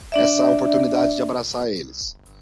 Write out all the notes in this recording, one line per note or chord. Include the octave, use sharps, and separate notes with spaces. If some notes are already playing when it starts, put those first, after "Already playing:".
D4 D5 E5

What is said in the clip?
essa oportunidade de abraçar eles.